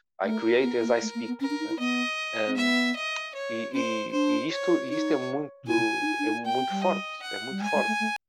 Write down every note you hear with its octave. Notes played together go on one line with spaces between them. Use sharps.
A3 A#4
B3
A#3
A3
A#3
B3
C#4 A#4
D4
D#4
E4
B3 D#5
C4
B3 E5
D#5
C#5
C#4 C5
D4 C5
C#5
D#4 C#5
E4 G#5
D4
D#4
D4
D#4
A#3 G5
C4
G3
D#5
F#5
G3
G#3 G#5
G#3
A3
A3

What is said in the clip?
I create as I speak. É? Um, e, e, e, isto, e isto é muito, é muito forte, é muito forte.